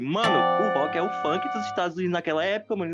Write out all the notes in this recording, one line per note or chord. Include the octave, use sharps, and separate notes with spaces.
F3 C4 D5 F#5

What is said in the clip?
Mano, o rock é o funk dos Estados Unidos naquela época, mano.